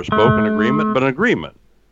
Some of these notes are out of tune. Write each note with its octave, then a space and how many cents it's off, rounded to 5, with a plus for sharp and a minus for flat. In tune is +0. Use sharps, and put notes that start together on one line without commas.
A3 -40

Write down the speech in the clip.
a spoken agreement, but an agreement.